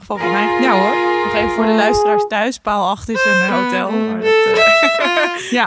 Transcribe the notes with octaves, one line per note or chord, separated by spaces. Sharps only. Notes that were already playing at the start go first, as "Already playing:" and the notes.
F4 G#4 A#4
A3
G#4
C5
B3
A3
A4
E5
F4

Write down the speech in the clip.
geval voor mijn gevoel. Ja hoor. Nog even voor de luisteraars thuis. Paal 8 is een eh, hotel, maar dat, eh, Ja.